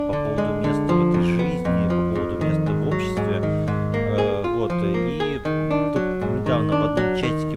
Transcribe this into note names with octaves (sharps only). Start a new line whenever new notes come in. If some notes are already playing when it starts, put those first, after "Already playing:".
Already playing: D4
D3
G#3
D3
F3
F2
B3
F2
F3
F2
D#3
G#2
F#3
G#2
D#3
G#2
A#3
G#4
F4
F3
A#3
G#4
D#3
D4
F#3
G#2
D#3
D4
F#3
D#3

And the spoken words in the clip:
по поводу места в этой жизни, по поводу места в обществе. Э, вот, и тут недавно в одном чатике